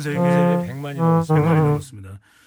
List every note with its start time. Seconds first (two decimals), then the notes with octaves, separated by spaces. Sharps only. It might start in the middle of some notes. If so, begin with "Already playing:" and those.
0.10 F3
0.95 E3
1.29 D#3
1.37 D3
1.46 E3
1.54 D#3
1.63 D3